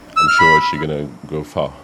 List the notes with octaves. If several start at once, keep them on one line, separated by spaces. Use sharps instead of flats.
E6
F6
B5